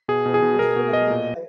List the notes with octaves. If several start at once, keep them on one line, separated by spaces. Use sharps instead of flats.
B2 G#4
B2
G#4
B2
B2 A#4
B2
B2 D#5
A#2